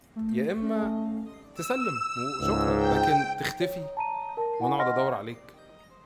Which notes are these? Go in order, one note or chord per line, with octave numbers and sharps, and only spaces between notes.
A3
A3 C#4
E6
C#2 G#2
G5
C#5
A5 A#5 D#7
A#4 A5
E4 F#5 G#5
D#5 F#5 C6 F6 A#6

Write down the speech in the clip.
يا إما تسلم وشكرا لكن تختفي وأنا أقعد أدور عليك.